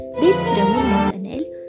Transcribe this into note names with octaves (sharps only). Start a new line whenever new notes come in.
F2 D3 F3 G#3 B4
A#4
D#2 D3 G3 A#3 A4